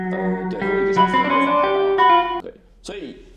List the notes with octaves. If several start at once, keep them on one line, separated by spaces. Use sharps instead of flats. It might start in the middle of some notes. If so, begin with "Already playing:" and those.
Already playing: F#3
G3
F#3 B5
C4 B5
D4
C#4 C6
D4
G4
F#4 B5
F4